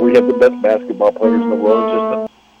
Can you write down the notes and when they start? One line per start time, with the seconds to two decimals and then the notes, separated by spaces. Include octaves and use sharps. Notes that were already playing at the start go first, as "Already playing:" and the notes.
Already playing: B3
1.22 A#3
1.66 A3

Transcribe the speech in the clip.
We have the best basketball players in the world. It's just a,